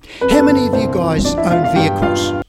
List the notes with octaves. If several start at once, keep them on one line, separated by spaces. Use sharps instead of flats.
F2 B4
A4
B3 B4
G1
C2 C4 C5
F3
E2 D4 D5
E4 E5
E1 F4 F5
F4 F5
G2 G4 G5
G2 F4 F5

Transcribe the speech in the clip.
How many of you guys own vehicles?